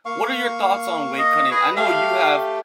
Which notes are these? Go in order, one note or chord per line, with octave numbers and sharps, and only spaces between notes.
A#3 F5 C#6
D#5
G#4 B4 D#6
A3 G4 F5